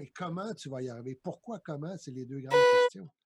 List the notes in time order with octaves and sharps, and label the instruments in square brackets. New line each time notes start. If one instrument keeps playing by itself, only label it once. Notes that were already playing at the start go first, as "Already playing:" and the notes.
[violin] B4